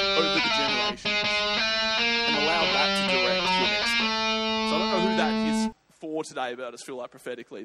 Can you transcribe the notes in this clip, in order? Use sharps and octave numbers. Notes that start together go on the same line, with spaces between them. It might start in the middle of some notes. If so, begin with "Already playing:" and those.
Already playing: G3
B3
A#3
A3
G#3
G#3
G#3
A#3
A3
A#3
G#3
F#3
G3
F#3
F3
F#3
G#3
A#3
A3